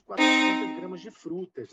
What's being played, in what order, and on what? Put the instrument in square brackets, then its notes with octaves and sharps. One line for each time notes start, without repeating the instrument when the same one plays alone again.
[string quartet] C4 D#4